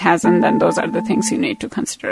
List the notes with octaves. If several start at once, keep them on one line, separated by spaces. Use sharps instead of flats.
A3 A5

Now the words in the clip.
hasn't, then those are the things you need to consider